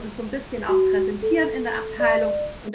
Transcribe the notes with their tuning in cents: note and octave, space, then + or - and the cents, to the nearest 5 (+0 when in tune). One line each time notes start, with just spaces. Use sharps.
F#4 +35
A4 +0
D5 +35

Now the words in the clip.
uns so ein bisschen auch präsentieren in der Abteilung. Und